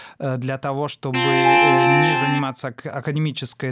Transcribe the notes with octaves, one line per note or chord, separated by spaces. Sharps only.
C4 F4 A5
G#5